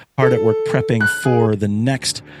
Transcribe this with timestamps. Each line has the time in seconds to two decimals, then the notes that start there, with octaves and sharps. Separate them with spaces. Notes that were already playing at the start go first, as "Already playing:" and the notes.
0.22 A4
1.01 F#6
1.25 G#4